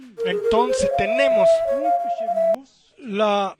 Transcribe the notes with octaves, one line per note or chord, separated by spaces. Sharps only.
A#4
G#4
A#4
G#4
C5
C#5
F5
E5
C#5
F5
F5
E5
F5
E5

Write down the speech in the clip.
entonces tenemos la